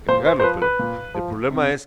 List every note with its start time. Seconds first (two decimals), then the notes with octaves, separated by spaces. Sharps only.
0.08 A#2 C5
0.26 C5
0.40 C5
0.43 F3 B4
0.62 B4
0.79 A#2
1.15 F3
1.51 C3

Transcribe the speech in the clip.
que negarlo, pero el problema es